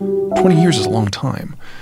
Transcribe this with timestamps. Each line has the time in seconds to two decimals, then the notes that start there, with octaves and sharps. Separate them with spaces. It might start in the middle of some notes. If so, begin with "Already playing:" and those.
Already playing: G3 F#4 G4
0.31 E5
0.37 F#4 F#5